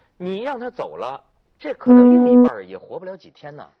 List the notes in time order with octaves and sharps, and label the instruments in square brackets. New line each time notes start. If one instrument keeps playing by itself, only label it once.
[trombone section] B3